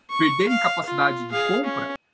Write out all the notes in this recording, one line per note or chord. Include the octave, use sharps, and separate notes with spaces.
C#6
F5
F4
G#4 F5
C#4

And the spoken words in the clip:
perderem capacidade de compra,